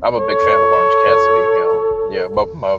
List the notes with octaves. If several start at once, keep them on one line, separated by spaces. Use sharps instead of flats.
A4 C#5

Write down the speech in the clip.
I'm a big fan of Orange Cassidy, you know. Yeah, but my,